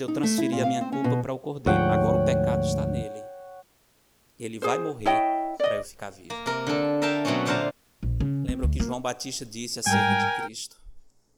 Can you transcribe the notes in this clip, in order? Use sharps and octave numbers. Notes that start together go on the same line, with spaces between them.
D#4
A3
E4
A#2
F5
C4
C#4
B2
D2 G#2 F3 C#5 F#5 G5
G#4 C5
E4 C#5 D#5 G5
D5 D#5
A#3
C3 A#4
D3 A4
A#4 E5 F5 G5 A5
B2 F#3 A3 C4 C#4
A#2 D3 C5 F5 A5 A#5
A#1
C#3
C4
D2
A#3
G#2 G3 G#3 A#4 G5 G#5